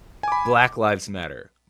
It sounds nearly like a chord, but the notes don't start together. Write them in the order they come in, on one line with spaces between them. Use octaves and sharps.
G#5 D6 B5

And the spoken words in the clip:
Black lives matter.